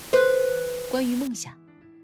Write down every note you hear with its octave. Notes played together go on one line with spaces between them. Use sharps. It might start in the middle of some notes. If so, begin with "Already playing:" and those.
B4 C5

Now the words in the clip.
关于梦想，